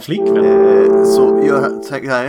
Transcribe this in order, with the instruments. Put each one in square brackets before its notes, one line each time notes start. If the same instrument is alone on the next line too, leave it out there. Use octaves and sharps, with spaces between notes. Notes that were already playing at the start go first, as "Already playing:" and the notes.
[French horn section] F#3 A3 E4 G4